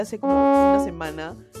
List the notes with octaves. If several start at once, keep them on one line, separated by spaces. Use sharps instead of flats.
C#4